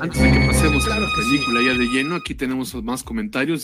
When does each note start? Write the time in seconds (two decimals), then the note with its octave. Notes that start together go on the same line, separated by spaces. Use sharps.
0.15 C#2 C3 C#7
0.61 D#6